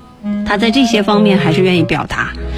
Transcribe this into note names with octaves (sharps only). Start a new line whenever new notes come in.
G#3
G#3
A#3
G3
F3
C#3
A#2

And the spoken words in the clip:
他在这些方面还是愿意表达。